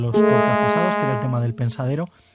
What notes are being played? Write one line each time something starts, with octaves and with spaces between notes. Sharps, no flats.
G#3 A3 G#4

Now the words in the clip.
los podcasts pasados, que era el tema del pensadero,